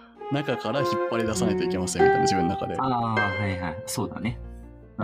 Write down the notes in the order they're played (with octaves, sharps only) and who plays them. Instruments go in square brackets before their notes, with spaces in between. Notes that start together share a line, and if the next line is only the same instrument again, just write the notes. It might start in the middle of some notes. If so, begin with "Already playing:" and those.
[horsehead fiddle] G#4
F4 C5
F#3
[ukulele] G4
C5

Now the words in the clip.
中から引っ張り出さないといけませんみたいな自分の中で。ああ、はいはい。そうだね。う。